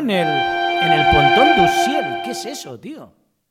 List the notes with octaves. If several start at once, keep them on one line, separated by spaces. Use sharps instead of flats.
F4 G5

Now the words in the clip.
En el, en el pontón du ciel. ¿Qué es eso, tío?